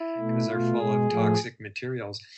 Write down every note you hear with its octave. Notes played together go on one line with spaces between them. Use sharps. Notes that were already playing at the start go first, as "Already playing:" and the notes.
Already playing: E4
B2 A3
B2 A3 F4
B2 G#3 G#4
A2 F3 A3